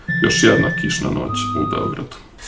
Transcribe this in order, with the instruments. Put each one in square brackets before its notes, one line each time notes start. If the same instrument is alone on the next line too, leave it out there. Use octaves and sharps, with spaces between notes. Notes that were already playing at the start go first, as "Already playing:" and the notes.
[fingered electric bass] C#3 E3 F3 [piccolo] A6
[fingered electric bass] G#2 B3 [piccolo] D#6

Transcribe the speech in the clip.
Još jedna kišna noć u Beogradu.